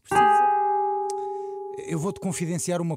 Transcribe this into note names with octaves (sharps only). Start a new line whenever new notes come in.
G4 G#4